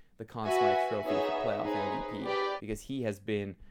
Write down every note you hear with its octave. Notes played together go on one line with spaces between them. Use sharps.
F#4 B4 E5 G#5
B3 D#4 G#4 C#5 E5
C4 D#4 G#4 B4
G4 B4 D5 G5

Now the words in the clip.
the Conn Smythe Trophy for playoff MVP because he has been